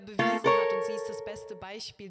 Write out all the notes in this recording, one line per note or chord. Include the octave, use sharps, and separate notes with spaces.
A3 A#3 F4 A4
A4 A#4 C#5